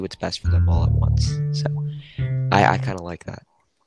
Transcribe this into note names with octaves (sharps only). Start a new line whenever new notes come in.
F2
D1
D3
C3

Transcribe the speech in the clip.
what's best for them all at once. So, I I kind of like that.